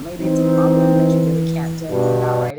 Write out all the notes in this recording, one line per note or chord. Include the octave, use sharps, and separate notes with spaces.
E3 C4 D#4
G2 B2